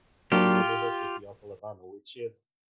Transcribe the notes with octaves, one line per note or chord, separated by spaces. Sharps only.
F#3 A#3 D4 F4 G4